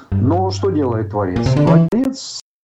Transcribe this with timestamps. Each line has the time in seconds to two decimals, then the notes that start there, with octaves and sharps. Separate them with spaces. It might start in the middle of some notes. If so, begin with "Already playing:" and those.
0.12 G2
1.36 A#2
1.46 C3
1.57 D3
1.67 E3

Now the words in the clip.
Но что делает Творец? Творец